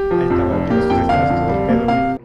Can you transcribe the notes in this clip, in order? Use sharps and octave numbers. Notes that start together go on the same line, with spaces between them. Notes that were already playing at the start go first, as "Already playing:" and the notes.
Already playing: G4
F3
F2
F1
A#3 G4
F2 G5
D3 F5
F2
G3
A#3
C3 F5